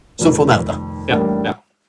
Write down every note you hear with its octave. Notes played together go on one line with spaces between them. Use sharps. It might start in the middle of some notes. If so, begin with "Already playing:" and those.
F1 F2 D#3
A1 A2 G3 A#3 D4